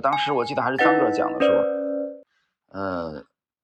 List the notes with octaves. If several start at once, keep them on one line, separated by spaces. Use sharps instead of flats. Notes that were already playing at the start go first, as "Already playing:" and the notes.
G#5
D#4 E4 B4 D#5 F#5 A6
C#4 B4 C5 D5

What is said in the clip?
当时我记得还是张哥讲的，说，呃，